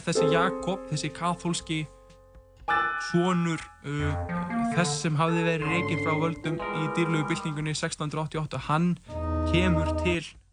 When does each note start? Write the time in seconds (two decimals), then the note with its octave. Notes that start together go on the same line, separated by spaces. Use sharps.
0.15 C4 G#4 A4
2.68 G#5 D6 E6 F#6 A6
3.99 F2
4.29 F3
4.50 A#3
4.72 D3
5.28 A4
5.62 G#1 D3 C#4 D4 C6
6.44 E3 F4
6.60 E2 G3 G#3 A#4
9.10 E2 D#4